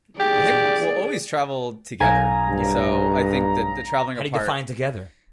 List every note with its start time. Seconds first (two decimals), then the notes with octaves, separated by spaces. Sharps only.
0.19 G4 G#4 D5
2.00 B1 F5 G#5 A#5
2.49 G2